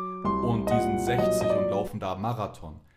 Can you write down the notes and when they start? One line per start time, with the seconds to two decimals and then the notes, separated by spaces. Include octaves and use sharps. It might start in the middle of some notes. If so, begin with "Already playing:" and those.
Already playing: F#3 D6
0.24 C2 C6
0.67 D#5
0.71 A#2 F#5
1.07 F#5
1.18 F#3 D#5
1.41 D#5
1.50 D5